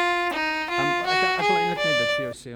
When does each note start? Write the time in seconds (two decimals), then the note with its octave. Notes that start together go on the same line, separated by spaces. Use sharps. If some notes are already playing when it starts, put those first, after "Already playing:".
Already playing: F4
0.33 D#4
0.70 F4
1.06 F#4
1.42 G#4
1.78 D5